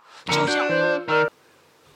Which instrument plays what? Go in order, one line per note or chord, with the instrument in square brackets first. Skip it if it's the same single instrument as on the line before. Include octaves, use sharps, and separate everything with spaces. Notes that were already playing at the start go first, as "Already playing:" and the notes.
[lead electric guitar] F2 D3 [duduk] A#4 [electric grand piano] A#5 E6 C#7
[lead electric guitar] D4 [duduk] F#4 [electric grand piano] G6
[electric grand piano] E3 [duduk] C5
[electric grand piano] F4
[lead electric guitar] D#3 [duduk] A#4 [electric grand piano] D5 E6 F6